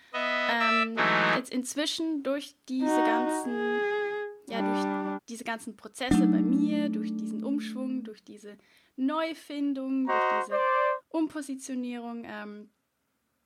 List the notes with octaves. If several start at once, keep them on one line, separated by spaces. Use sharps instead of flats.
B3 D#5 E5
D5 E5 E6
E3 F#3 G#3 A3 D#4 E4
D#4 F#4
G#4
G3 D4
F#3 A3 D4 D#4
F#4 C5 D#5 A#5
C5 D5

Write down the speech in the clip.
Ähm, jetzt inzwischen durch diese ganzen, ja, durch diese ganzen Prozesse bei mir, durch diesen Umschwung, durch diese Neufindung, durch diese Umpositionierung, ähm,